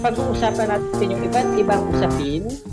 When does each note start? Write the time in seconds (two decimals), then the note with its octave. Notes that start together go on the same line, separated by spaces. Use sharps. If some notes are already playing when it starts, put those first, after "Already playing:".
Already playing: A#3
0.18 A#2
0.43 G4
0.68 G4
0.93 A#2
1.18 A#3
1.43 G4
1.68 F2
1.93 C3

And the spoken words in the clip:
pag-uusapan natin yung iba't ibang usapin